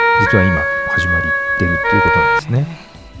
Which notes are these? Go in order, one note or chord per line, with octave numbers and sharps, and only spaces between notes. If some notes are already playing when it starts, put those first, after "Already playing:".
Already playing: A#4
C#5
A#4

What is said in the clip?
実は今始まってるっていうことなんですね。